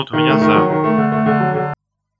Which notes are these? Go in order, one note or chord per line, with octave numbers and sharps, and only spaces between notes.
D#3
A3
D#3
F#3
D#3
A3
D3
A3
D3
F#3
D3